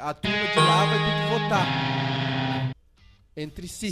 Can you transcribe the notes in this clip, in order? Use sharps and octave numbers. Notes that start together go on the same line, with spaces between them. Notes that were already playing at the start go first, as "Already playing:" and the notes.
G#3
D#3 G5
C3 C#4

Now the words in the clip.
A turma de lá vai ter que votar entre si.